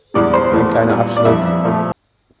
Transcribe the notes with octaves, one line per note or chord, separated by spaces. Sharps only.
E2 E3 G3 D5
C5
E2 E3 A3
A#2 G3
D5
F2 E3 G3 E5
A#2 F3 A3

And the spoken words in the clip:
Ein kleiner Abschluss.